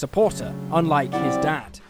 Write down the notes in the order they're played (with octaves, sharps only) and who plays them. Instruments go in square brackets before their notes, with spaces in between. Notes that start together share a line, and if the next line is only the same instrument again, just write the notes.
[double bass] C#3 F#3 [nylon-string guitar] A3
[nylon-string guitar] G3 E4 F#5 [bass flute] C4 [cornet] D5